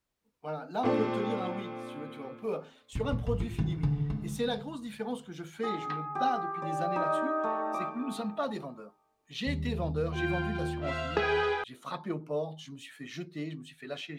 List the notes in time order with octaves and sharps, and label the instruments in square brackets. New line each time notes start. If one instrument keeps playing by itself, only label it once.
[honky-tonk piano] A#2 A3 C4 D4
[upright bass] A#2
A#2
G#1
F4
D#3
D3
G#3
[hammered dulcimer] G#4
G4
D5
D#4
A3
D6
[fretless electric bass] D#2 G3
[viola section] F4 G5
C5 E5 F5
[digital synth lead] G#4 [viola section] B4 G5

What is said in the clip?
Voilà, là on peut obtenir un oui, si tu veux, vois, on peut sur un produit fini oui. Et c'est la grosse différence que je fais et je me bats depuis des années là-dessus, c'est que nous ne sommes pas des vendeurs. J'ai été vendeur, j'ai vendu de l'assurance vie, j'ai frappé aux portes, je me suis fait jeter, je me suis fait lâcher les